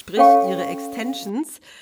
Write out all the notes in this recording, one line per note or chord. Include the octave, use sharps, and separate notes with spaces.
C#4 A4 C#5 F5 G5 C#6